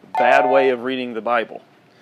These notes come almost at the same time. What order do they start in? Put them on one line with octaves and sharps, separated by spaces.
A5 F#5 D#5